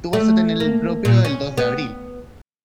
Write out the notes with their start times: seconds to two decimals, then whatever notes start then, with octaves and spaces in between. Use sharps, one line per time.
0.13 A3
0.60 A#3
1.05 A#2
1.25 C#4
1.58 B3